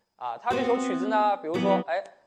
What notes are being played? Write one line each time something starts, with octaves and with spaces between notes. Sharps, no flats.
B3 C4 F#4
E3 F#3 B3